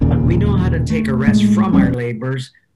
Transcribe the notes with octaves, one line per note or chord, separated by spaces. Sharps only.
E1 D#2 A#2 C#3
A3
A2 G#3 A3
F1 F3 G3 C#4